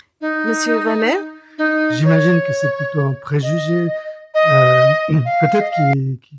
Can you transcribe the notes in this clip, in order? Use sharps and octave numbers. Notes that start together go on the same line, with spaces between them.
D#4
D#4
C#5
D#5
D#5
F5
D#5
F5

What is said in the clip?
Monsieur Vaner J'imagine que c'est plutôt un préjugé. Euh, Peut-être qu'il